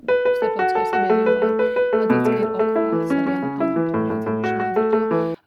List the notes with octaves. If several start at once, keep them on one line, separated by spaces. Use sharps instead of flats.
B4
B4
A4
F#4
A4
F#4
A3
B4
A3
B4
B4
A3
B2
A3
A3
A3
E4
E3
C#4
C#4
C#3
E4
E3
A2
A2
A2
F#4
F#4
A3
A3
E3